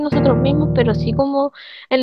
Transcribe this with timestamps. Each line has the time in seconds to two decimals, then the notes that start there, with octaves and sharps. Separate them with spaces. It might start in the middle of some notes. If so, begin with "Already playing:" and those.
0.12 D#2 A#2 F3 A#3